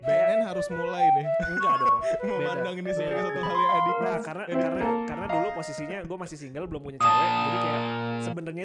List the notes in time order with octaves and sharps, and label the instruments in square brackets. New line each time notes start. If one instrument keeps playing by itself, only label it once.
[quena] E5
D5
B4
G5
E5
F#6
C#6
C#6
E5
B4
[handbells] D5
A4
G#4
G#6
B5
C6
F5
A#4
A3
[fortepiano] C4 E4
A#3 A4 A#4
D#5 F5 A#5
[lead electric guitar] A#2 A5 [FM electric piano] D#6